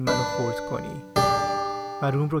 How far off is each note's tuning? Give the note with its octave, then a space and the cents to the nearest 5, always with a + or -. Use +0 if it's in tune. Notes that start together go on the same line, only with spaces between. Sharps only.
D4 +0 B4 +0
D4 +25 G4 +25 D5 -10